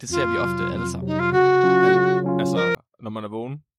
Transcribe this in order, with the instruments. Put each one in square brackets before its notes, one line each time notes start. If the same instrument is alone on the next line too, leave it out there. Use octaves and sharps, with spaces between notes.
[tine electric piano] F2 [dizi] F4
[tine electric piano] C3 F#3
F2
[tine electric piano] C3 F#3 [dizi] D#4
[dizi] F4
[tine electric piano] C#3 [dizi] F#4
[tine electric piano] F#3 C#4 F4
C#3
F#3 C#4 F4
[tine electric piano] F3 [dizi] A#4